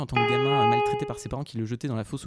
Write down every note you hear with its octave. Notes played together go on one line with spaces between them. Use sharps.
G#4